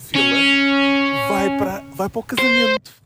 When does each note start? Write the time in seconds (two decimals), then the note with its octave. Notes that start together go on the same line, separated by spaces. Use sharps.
0.15 C#4
2.39 C5